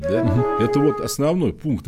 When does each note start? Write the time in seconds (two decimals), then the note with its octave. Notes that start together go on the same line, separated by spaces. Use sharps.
0.02 C#5
0.14 E4
0.25 D4
0.36 G#4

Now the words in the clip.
Да? Угу. Это вот основной пункт.